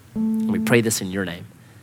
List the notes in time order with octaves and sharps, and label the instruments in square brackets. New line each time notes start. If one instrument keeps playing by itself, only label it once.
[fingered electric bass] A3